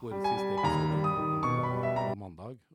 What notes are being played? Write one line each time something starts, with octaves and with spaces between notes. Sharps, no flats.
G3
G#5
G3
B5
D#2 A#5
G3
D#6
D#3
B2 C#6
B5
G3
E5
G3 A#5